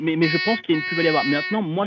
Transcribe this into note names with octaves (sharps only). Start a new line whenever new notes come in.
F#4
F#4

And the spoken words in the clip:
mais, mais, je pense qu'il y a une plus-value à avoir. Maintenant, moi,